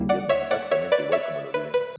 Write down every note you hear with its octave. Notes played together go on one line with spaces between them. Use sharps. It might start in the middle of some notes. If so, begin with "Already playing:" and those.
Already playing: D2 C#3 G3 A#3 E4
D5 F#5
C#5 E5
D5 F#5
C#5 E5
B4 D5
C#5 E5
B4
B4